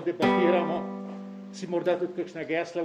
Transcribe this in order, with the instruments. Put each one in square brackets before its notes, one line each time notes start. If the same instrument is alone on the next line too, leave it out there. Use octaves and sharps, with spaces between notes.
[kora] G3 B3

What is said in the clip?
debatiramo, si morda tudi kakšna gesla